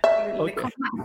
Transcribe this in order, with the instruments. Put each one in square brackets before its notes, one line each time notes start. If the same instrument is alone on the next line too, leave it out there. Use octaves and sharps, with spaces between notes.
[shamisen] E5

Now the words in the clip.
ville okay. komma.